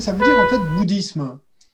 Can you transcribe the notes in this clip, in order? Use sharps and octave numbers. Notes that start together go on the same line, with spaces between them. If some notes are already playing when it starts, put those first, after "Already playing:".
B4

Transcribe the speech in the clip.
ça veut dire en fait bouddhisme?